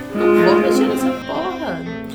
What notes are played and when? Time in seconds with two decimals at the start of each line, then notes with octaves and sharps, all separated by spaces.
0.13 G#3 F4
0.73 C4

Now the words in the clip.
Não vou mexer nessa porra.